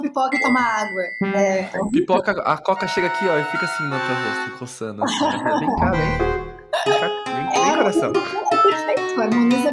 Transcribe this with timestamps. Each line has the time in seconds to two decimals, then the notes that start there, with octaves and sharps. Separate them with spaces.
0.32 B6 C7
1.21 G3
2.77 E5 F#5 A#5
3.55 F6
3.91 C4 F#4 A5
5.78 E2 A#2
5.93 D#1 D#2 B4 C5 G5
6.19 F#4 G#4 C5
6.86 G#4
7.26 C4
7.55 G#4
8.14 F4
8.51 A4
8.71 D#4
8.97 F#4
9.32 F3
9.51 B3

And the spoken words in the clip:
pipoca e tomar água. É, Pipoca, a coca chega aqui, ó, e fica assim no teu rosto, coçando. Assim. Vem cá, vem. Vem cá, vem, é, vem coração. é perfeito, harmoniza